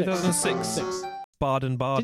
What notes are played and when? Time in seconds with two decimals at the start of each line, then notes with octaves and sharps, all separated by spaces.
0.11 E3 F3 A#3
0.23 D4
0.42 F#2 C3 F3
0.56 A2
0.79 F#3 C#4
1.03 G5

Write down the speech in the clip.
2006. Six. Baden Baden.